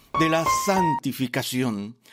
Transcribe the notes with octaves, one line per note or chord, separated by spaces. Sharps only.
C#6
C6
A#5